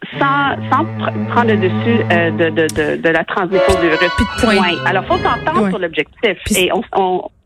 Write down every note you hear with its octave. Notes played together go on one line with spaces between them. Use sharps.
D3
A2
D4 F4 C#5 D5 E5 A5
B5 C#6 F#6
A1 G3 G#5 E6 F#6
C3 A3 C5
A1 E2 D3 G#4 G#6 C7
G#4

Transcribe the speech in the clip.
sans, sans prendre le dessus euh, de, de, de, la transmission du virus. Puis de point. Alors, faut s'entendre sur l'objectif et on, on,